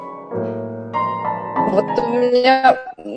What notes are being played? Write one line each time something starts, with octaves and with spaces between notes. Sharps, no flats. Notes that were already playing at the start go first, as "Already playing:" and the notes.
Already playing: C#3 B5 C#6
A2 F#3 A#3
A#5 C6
A#5
A5 B5
C#3 E3 G#3 C4 A5 B5
G#5 A#5